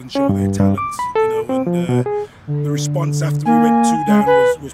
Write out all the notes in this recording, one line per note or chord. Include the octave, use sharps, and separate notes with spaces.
C#4
G2
G2
D6
B5
A4
C4
F3
B2
G#4
D3
A#3 G#5
G#3
B4